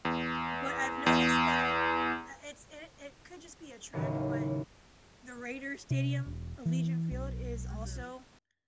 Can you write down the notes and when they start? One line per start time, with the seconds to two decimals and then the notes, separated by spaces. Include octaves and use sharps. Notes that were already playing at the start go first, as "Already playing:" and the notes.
0.05 E2
1.06 E2
3.93 A1 D#2 C#3 F#3
5.90 C3
6.26 E1
6.65 E3
7.11 B1